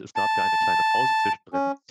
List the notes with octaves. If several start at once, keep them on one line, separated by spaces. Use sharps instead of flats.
A5
C#4